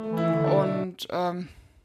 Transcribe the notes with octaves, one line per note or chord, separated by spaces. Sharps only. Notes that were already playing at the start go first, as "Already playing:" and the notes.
Already playing: A3
E3
E4
D3
D4
B2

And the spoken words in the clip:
Und ähm,